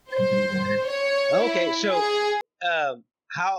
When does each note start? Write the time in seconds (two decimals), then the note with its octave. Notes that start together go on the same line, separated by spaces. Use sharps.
0.12 C5
0.89 C#5
1.44 E4
1.93 G#4